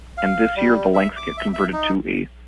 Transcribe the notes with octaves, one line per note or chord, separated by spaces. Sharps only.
F5
G3
E5
D6
E5
E5
D#4